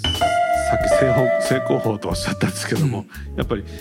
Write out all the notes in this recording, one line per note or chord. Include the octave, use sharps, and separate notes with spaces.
F#7
E5 F5
D5